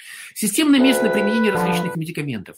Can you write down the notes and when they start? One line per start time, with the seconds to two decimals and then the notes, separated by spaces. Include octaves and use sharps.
0.79 D2 B4
1.55 D3 F3